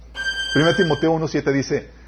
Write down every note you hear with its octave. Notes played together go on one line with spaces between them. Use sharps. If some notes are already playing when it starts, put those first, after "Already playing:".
G6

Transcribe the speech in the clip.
Primero Timoteo 1.7 dice,